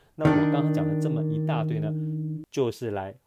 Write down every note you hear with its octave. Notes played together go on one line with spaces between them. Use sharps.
D#3 D4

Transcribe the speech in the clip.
那我刚刚讲了这么一大堆呢，就是来。